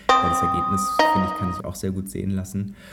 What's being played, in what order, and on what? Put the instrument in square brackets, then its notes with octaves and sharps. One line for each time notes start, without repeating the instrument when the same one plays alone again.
[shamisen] C4 [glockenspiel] D#6
[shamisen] D#4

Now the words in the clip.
äh, das Ergebnis, finde ich, kann sich auch sehr gut sehen lassen.